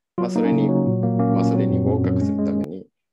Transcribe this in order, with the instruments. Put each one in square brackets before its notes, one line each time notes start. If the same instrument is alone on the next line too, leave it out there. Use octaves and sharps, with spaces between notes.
[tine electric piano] F#3 F4
A#3 D#4
C#4
C#3
F#3
A#2
A#3
A#3 C#4
A#2
C#4
F#3 C4
F#2
F#2
F#2
G#3 C#4
G#3